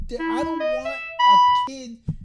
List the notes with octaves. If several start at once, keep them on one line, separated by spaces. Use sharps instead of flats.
E4
D#5
E5
B5